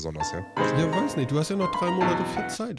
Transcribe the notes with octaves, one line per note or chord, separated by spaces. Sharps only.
A5
C3 D#3 G#3 C4 B5
A#5
C6
B5
A#5
E2 B2 F#3 A5
F#5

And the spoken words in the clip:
Sonners, ja? ja, weiß nicht. Du hast ja noch drei Monate Zeit